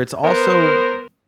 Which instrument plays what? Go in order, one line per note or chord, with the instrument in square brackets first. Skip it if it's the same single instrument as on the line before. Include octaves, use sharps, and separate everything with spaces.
[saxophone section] B3 A#4 [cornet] C5